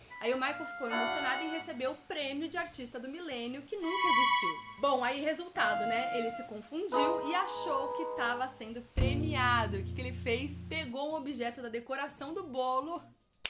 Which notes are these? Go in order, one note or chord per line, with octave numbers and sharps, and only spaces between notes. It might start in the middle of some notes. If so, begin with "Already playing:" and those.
B5
F5
D4 E4 F#4 F#5
B5 C#6 C#7
F5
G#3 D#4 B4
F2 A#2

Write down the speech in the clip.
Aí o Michael ficou emocionado em receber o prêmio de artista do milênio que nunca existiu. Bom, aí resultado, né? Ele se confundiu e achou que estava sendo premiado. O que, que ele fez? Pegou um objeto da decoração do bolo